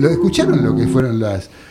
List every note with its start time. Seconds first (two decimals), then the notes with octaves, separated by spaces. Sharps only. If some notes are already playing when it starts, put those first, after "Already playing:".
0.02 F4
0.10 D#2 D#4
0.38 D#3 F#3 C4 F#4
0.64 D#2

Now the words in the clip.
¿Lo, ¿Escucharon lo que fueron las...